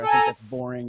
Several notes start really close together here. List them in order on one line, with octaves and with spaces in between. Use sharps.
A4 G#5 A#5